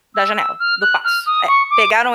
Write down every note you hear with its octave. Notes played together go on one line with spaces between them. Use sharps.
E6
E6
F6
F#6
F6
D#6
C#6
D6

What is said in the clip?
da janela, do passo. É. Pegaram